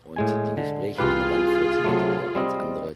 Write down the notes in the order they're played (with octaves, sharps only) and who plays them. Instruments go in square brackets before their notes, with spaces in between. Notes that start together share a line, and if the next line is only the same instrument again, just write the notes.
[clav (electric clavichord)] A2 G#3 G#5
D3
[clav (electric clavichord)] C2 G4 B4 [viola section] F4 G#4
[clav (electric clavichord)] C3 F#3 A3
G3 C4 D#5